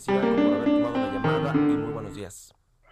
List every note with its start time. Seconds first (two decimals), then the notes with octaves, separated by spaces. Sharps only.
0.08 G3
0.22 A#3
0.38 D4
0.66 D4
0.95 C4
1.24 D#3
1.54 D3